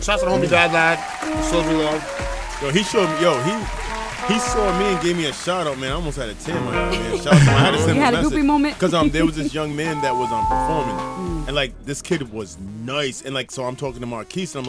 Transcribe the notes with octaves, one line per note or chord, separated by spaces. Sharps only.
C5
G5
D#4
C#5
D#5
A3
B3
G2 B2
F3 A#4 D#5
G#3 A#3 C4 G#4 A#4
A4
A4
C3
C#6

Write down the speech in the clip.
Shouts to the homie Dad Lad. He showed me love. Yo, he showed me. Yo, he he saw me and gave me a shout out, man. I almost had a tear in my eye, man. Shout out to him. I had to send You him had a message goopy moment? because um there was this young man that was um performing, Mm. and like this kid was nice, and like so I'm talking to Marquise, and I'm